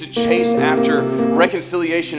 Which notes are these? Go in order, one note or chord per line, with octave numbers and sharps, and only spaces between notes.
A#3
A#3
C3
A#3
C3
A#3